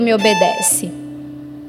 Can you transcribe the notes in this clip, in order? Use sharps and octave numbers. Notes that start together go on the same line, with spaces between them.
A5